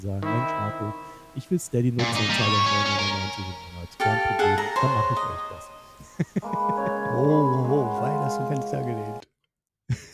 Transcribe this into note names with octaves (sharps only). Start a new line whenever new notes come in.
D#3 C4 E4
A#2
D#4
G3
C#5
C#4
C#4
A#4
G4 A4 F5
G#4 A4 F#5 A5
A#5
C5 C#5
D#5
G#3 A#3 B4
C#3 C#5
B5 C6
G#3 F#4
F4